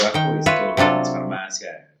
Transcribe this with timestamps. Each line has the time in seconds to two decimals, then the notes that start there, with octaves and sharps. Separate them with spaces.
0.14 D#3 G5
0.46 F4 B4 C#5 E5
0.77 C3 F#3 D4 F4 A4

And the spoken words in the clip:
abajo es todo lo demás, farmacia,